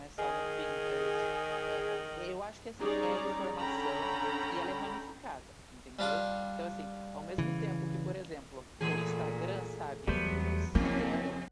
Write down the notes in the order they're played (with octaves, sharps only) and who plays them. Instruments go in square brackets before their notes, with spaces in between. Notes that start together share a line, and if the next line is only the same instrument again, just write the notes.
[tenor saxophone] D#3 [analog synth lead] G#4
[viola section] G3 C#4 D#4 G#4 D5 A#5
D3 C#4 A4 G5 A#5 B5
[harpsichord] G3 D4 F4
[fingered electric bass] C#3 E3
[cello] A#2 [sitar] E3 A3 G#4
[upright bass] E2 [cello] F#3 [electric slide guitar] G3 A3 C5 [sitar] B3
[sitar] F2 C#3 [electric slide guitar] A#3 [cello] C4 C#4 [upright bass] E4